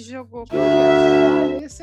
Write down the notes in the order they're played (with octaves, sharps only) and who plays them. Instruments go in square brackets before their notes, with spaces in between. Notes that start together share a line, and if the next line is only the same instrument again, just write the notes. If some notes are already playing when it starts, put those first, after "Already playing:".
[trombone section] D2 [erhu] E5